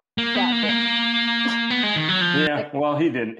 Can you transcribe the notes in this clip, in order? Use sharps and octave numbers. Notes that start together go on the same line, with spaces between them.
A#3
B3
A#3
G#3
A#3
B3
G#3
D#3
F#3
F3